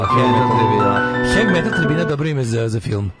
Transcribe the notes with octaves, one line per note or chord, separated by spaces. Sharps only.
D6
B2 C6
A5
B5
B2
B5
A5
B3 E6
F#6
B2 A6
A6
A3 G6
F#6
A3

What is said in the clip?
A, heavy metal tribina. Heavy metal tribina dobro ime za, za film.